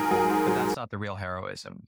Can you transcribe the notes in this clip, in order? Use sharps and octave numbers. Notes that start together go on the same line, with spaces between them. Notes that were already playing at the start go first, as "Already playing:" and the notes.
Already playing: G#2 F#3 G#4 A#4
F#3 G#4
G#2
F#3